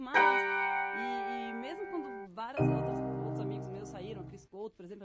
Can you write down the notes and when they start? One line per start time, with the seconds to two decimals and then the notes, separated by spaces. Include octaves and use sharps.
0.14 G3 F#5 G5 A#5
2.57 C2 D#3 G4 D#5 D#7